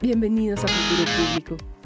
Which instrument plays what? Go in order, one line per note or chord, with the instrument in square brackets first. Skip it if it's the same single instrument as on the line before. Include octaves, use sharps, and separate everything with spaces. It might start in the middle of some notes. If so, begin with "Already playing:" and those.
[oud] G#2 B2 D#4
[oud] E2 G#3 [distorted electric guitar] G#4 A#4
[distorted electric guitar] A#2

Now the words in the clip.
Bienvenidos a Futuro Público,